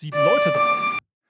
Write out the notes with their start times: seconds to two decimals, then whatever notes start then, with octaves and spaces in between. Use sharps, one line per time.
0.14 D5
0.57 D6